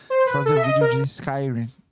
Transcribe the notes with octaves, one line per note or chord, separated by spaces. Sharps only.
C5
B4
A4
E5
D#5
A#4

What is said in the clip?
que fazia vídeo de Skyrim,